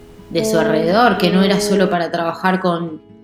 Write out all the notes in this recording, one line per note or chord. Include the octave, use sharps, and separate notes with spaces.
A3
G#3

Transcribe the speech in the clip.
de su alrededor, que no era solo para trabajar con